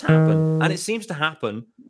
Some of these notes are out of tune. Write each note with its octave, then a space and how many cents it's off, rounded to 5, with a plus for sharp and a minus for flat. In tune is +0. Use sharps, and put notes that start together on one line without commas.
D#3 +30